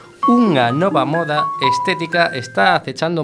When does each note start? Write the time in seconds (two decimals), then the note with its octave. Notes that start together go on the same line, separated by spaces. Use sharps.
0.23 C#6
0.47 F4
0.70 D#6
0.91 D#4
1.14 G#6
1.37 C#6
1.63 B5
1.80 B5
2.13 G6
2.62 G5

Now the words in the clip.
Unha nova moda estética está acechando